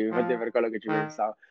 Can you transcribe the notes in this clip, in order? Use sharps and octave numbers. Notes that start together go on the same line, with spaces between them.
F3
D#3